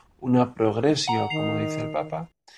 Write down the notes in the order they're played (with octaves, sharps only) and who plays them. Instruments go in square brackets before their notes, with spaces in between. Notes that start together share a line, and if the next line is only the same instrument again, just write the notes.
[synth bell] F#5 A#5
[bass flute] D#3 [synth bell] C7 F7